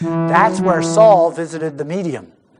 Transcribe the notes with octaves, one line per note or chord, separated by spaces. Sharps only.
E3
F#3
F#3
E3